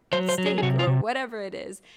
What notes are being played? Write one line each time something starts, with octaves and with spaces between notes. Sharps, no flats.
F#3 C5
C5
F#3
G#4
G#4
C3 F#4
F4
C3